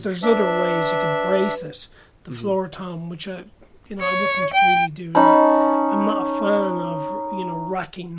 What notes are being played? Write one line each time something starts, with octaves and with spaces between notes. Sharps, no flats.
D4 B4 E5
C#5
G5
C#4 D#4 A5 B5